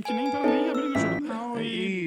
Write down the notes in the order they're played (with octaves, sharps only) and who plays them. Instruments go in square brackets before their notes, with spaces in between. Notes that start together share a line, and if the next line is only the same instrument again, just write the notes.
[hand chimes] B4 G#5
G#5
[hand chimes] C4 B4 [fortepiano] C#4 D#4 A4
[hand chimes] E6
[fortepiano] A1 [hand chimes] F4 B6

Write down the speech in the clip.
Porque nem, para nem abrindo o jornal e.